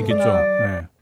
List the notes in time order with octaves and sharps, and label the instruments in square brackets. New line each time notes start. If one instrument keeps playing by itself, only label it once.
[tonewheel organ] D5